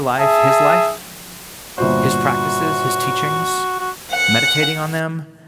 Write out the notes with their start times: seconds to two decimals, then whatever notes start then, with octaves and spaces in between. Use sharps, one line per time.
0.19 G#4 E5 A5
1.78 G1 A#2 F#4 C5
3.80 F#4
4.10 F#5